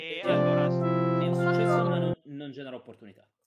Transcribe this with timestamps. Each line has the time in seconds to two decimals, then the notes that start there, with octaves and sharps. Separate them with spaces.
0.25 C3 F3 C4 D4 D5
0.82 E4 E5
1.38 F4 F5